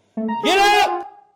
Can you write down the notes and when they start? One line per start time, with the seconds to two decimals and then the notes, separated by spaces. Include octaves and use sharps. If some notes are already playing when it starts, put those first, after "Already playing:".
0.17 A3
0.29 A#5
0.43 G#4
0.57 F4
0.73 F#5
0.87 F4